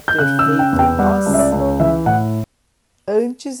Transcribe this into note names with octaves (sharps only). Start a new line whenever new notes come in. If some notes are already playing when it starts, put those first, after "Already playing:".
G6
C#3 F#6
E6
C#3
G5
E2
G5
G3 F#5
C#2
E5
D5
C#2
C#5
E3 E5
A2 F#5